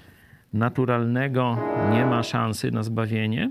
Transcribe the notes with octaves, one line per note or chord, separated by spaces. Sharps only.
F#2 A#2 G#3 D4 E4